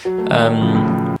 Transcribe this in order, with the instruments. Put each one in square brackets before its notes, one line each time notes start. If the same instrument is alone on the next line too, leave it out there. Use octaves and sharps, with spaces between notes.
[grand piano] F#3
A3
D#3 F#3
C#3 F3
A2
A2